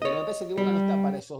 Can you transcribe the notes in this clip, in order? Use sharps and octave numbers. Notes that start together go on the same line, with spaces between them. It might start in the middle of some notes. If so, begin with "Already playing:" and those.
C#5 D#5
G3